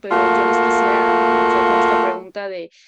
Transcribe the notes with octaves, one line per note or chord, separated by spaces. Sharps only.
A3 A#3 F4 F#4